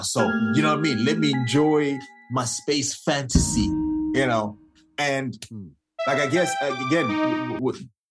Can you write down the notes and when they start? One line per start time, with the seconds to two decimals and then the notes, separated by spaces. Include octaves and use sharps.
0.18 A3 A#3 G4 F6 G#6
1.33 G#5 B6
3.35 D#4
5.99 E5
6.35 G5
6.69 D6
7.09 D#4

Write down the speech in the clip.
So, Mhm. you know what I mean? Let me enjoy my space fantasy, you know? And Mm. like, I guess, uh, again, w-